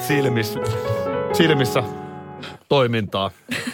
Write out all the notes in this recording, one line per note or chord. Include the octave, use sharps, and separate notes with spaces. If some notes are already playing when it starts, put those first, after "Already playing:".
Already playing: B2 F#4
G#3 G#4
A2
G#3
B4
B2 A4
B4
G#3
C#5
F#2 C#5
A4
C#3 G#3 B4
F#2 G#4
D3 G#3 F#4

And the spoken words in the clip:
silmissä, silmissä toimintaa.